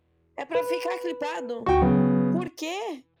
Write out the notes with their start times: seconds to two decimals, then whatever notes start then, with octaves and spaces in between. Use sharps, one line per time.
0.55 B4
1.66 D2 F#4 G5 C#6
1.82 C#3 F#3 B3